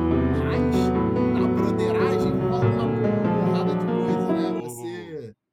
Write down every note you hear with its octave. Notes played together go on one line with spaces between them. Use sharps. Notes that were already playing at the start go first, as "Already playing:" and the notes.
Already playing: E2 E3 F#3
C3
D3
B3
F#3
A2
B3
F#3
A2
A3
F#3
C2
F#3
A#2
D3
G#3
F3
F#3
D4
A#3
F#3
E4